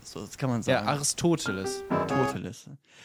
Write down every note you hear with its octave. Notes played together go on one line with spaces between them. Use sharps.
F6
G4
G#1 F#2 E3 G#3 E4 D5
C2 G#4 C#5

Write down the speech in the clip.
So, das kann man Ja, sagen. Aristoteles. Toteles.